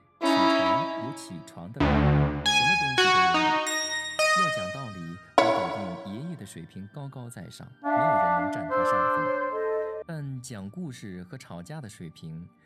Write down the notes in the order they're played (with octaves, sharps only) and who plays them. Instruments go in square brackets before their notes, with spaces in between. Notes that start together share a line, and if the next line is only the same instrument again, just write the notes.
[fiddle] C#4 D#4 [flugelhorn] E4
[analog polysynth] D2
G#5
F#4
D#4
A#6
D#5
[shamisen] E4 C#5
[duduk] D4 [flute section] E5 F5
[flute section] D4 E6 [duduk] C5
[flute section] C#5
A4 D#5